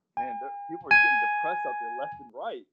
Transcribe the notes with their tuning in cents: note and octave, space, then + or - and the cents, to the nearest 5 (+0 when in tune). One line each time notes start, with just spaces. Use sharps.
G#5 -45
G#5 +5